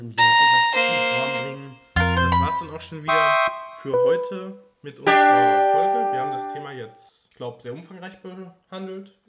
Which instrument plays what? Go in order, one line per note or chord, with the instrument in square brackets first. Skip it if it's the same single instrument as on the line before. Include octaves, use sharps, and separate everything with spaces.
[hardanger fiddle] A#5
A#3 C5
[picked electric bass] F2 [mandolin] F4 A#4
[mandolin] C5
B5
[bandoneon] E5 G5 C6 C#6 D#6
[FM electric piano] B4
[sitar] D4 G4